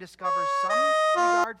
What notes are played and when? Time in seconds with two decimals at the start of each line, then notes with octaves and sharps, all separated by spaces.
0.24 C#5
0.69 D#5
1.16 F4